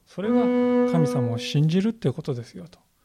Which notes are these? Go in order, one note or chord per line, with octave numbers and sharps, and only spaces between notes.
B3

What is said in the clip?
それが神様を信じるっていうことですよと